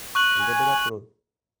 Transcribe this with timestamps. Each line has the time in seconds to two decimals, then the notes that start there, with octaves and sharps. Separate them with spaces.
0.15 C#6 F#6 F#7
0.39 G#5